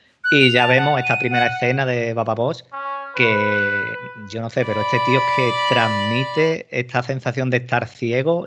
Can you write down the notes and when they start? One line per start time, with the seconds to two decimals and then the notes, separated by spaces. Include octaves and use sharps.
0.24 F#6
0.39 F7
0.59 A5
0.77 F#5
1.04 D#7
1.31 F#5
2.73 C#4
3.16 B4
4.62 D5 B5